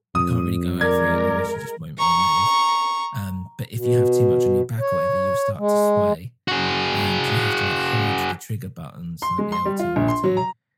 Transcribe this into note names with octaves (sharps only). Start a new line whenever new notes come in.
F2 D#6
G#3 A#4 D5 G#6
A#5 C#6
B2
C#5
G#3
F#4 G#4
C6
G#3
C6
G3
F4
A#1
C6
F#3
A#5